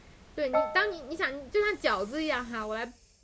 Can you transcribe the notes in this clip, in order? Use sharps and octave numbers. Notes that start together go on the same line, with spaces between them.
D#5 G5 A5 E6